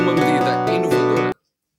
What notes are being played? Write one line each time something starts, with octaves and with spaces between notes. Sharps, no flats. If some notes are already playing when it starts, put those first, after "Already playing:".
Already playing: B2 D4
F#3 B3
B2
A3
B2 D4
F#3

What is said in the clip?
uma medida inovadora